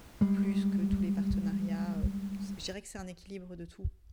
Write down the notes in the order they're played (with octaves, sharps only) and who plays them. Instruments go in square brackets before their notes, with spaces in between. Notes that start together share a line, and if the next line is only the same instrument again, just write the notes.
[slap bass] G3 G#3